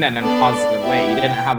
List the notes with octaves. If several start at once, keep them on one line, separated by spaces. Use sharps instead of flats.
B3 D4 A4 D5
D5
B3 E4 G4 E5
G5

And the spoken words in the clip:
that in a positive way. You didn't have